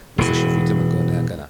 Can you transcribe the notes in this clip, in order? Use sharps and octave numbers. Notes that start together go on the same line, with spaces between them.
E1 E3